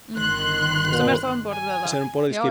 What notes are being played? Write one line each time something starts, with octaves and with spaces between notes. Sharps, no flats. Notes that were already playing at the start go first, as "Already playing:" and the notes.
G1 D#3 C6 F#6
G#5